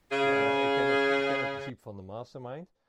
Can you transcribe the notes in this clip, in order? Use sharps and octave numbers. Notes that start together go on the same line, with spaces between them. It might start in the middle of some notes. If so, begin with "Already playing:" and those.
C#3 G#4